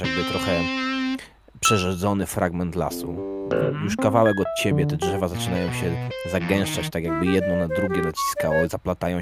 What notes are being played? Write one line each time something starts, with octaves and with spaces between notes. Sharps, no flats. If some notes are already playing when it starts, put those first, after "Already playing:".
C4
E6
F2
G2
E1 A1
C4
G#6
E5
D3
G4
A#2
B4
B2
C5
F2
D#3
D#3
E4
G4
D5
C5
G4
C#6
D5
C#5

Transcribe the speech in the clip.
jakby trochę przerzedzony fragment lasu. Mhm. Już kawałek od ciebie, te drzewa zaczynają się zagęszczać, tak jakby jedno na drugie naciskało, zaplatają